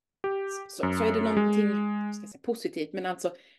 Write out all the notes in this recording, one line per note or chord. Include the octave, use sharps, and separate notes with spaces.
G4
F#2
G#3